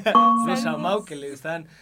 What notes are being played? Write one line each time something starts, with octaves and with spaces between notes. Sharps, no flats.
A#3 C#6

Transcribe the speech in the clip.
saludos, a Mau que le están